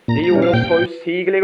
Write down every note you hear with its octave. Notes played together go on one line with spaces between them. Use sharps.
A#2 A#5
A#5
G3 C#4
F5
A#2 G5